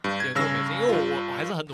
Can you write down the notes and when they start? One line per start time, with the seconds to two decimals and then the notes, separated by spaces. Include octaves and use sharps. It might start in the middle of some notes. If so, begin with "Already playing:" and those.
0.04 G2
0.20 G#6
0.35 G2 C#3 E6 A#6
0.89 G2 F4